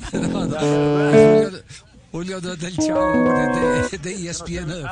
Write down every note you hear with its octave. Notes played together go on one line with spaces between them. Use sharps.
F1
D3
A3
D#4
C#5
B3
C5
B4